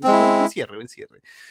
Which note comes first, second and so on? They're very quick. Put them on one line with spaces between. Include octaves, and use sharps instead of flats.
C4 G#3 E4